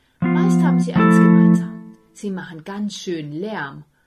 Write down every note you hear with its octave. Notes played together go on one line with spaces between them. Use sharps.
F3 B3 F4
F3 A3 E4 A4